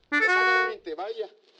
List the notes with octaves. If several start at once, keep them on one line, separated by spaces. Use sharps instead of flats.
D4
A4
F#4